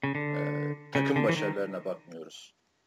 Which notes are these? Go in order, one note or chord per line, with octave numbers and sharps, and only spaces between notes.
C#3
D3
C#3
D3
E3
D#3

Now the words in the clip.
E, takım başarılarına bakmıyoruz.